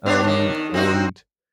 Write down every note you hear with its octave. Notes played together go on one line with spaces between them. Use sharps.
B3 D4 C#5
D#3
C4 D#4 F#4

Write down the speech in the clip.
Ähm, und